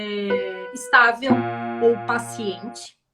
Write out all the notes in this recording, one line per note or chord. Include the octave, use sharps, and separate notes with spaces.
B4
A#2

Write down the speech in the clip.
é, estável ou paciente,